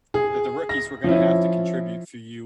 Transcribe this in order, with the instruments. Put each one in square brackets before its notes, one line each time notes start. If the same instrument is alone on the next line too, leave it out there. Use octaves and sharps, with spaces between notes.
[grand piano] G#4
A#6
F3 C#4 E4